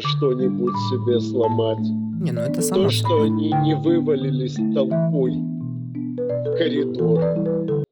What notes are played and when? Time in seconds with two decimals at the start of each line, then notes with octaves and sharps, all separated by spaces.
0.04 D3 D6
0.39 G3 D4
0.67 D6
0.74 A2 B5
1.08 A3 E4
1.43 A2 A5
1.78 A3 D4
2.13 E3
2.37 D5
2.47 B3 D4
2.59 A4
2.82 A2
3.05 B5
3.18 A3 E4
3.52 D3 G5
3.87 B3 D4
4.21 D3
4.56 A3 E4
4.90 E3 E5
5.26 B3 D4
5.61 B2
5.95 B3 D4
6.18 B4
6.29 B2 D5
6.45 A4
6.53 B4
6.65 B3 E4
6.76 G4
6.99 E3 A4
7.16 B4
7.22 D5
7.34 G3 E4
7.46 B4
7.68 D3 A4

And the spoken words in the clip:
что-нибудь себе сломать. Не, ну это само То, что собой. они не вывалились толпой в коридор,